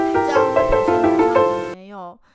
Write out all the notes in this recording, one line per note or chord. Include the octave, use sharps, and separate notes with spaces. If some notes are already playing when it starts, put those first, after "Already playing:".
Already playing: E4 G4
G4 A#4
A4 C5
C5 E5
A4 C5
F4 A4
E4 G4
F4 A4
A4 C5